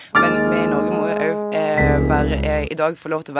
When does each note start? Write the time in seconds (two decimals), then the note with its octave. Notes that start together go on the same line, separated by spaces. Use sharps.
0.15 D#2 G#3 D6 F6 A6
1.77 F1 C#2 B6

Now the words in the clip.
Men vi i Norge må jo òg eh, eh, i dag få lov til å